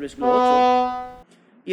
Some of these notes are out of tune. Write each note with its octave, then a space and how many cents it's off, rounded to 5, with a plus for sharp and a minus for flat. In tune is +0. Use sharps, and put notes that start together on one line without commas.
B3 +20